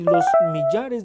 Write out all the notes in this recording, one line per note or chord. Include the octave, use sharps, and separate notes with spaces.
D5
F5
F#5
G5
E5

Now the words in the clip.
los millares